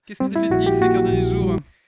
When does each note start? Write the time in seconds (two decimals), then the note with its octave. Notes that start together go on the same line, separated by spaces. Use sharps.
0.20 G3 C4
0.36 E4
0.50 A#1 F#4
0.66 G4
0.81 A#2 F#4
1.11 A#1
1.42 G3